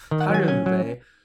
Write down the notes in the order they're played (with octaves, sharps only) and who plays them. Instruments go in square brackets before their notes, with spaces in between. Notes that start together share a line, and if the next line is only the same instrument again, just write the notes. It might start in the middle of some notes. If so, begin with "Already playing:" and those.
[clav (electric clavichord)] D#3
F#5
F#3 G#5
C#4 G#5
F#3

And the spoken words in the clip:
他认为